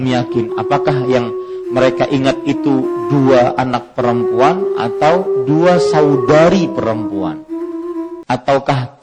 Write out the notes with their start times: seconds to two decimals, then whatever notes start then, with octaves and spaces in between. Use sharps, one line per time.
0.09 E4
0.29 F4
0.48 F#4
1.65 F4
2.23 E4
2.53 D#4
2.82 F4
3.99 F#4
4.57 G4
5.74 G#4
5.93 G4
6.13 F#4
6.33 E4
6.91 D#4
7.11 D#4
7.49 E4
7.61 F4
7.72 E4
7.83 F4
7.95 E4